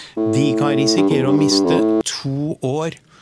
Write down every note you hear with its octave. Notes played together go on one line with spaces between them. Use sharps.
A2
G2
E2
G2
G2
G2
F2
A2